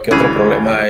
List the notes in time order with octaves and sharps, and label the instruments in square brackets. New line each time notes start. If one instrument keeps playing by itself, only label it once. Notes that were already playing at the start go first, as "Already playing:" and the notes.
[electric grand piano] D2 [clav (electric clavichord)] C#3 E3 G#4 [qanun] G3 E4 [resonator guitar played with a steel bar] C#4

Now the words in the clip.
qué otro problema